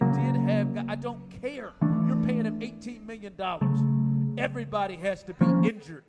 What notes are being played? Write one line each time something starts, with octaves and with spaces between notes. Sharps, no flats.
C#3 F#3 A#3
E3 A3 D4
C#3 F#3 A3
F3 A#3 C#4